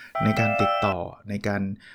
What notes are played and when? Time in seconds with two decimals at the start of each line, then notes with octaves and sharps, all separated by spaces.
0.15 E5 G5 E6
0.37 D5 F5 E7
0.60 E5 G5 E6